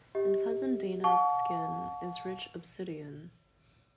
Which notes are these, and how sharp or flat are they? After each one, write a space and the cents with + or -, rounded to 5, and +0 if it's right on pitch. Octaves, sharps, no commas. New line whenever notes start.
G4 +0 D#5 +35
F#5 -45 A5 -25 C#6 +35